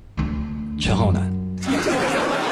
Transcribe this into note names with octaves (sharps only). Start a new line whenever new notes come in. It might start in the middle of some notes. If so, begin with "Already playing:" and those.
D2 D3
F#2 G3